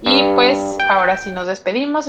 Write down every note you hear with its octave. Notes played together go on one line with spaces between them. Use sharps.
G2
G5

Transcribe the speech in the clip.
Y pues ahora sí nos despedimos.